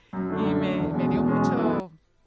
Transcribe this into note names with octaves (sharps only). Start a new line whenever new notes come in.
F#2
D3 A3 D4
F#2
D3 A3 D4
E2
B2 G#3 C#4
E2
B2 G#3 C#4
F#2
E3 B3 E4 A4